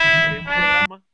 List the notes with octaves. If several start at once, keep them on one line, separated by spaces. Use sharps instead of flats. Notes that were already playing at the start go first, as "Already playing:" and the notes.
Already playing: E4
D4